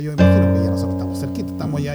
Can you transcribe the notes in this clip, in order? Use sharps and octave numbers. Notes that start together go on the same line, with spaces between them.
F#2 C5 D5